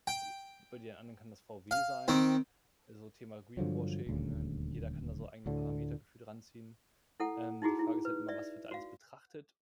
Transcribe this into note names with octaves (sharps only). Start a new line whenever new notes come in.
G5
F5
D#3 C4
G2 D3 F3 F#3
D#1 D2 C#3
D2 A2 D3
E4 A4 F#5
D#4 E4 F#4 G#4
E4
B4
D5 E5
F#4 F5